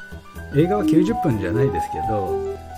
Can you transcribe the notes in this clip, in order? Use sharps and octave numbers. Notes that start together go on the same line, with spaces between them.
F#5
D#4
F#5
E4
G#4
G#5
G5
G4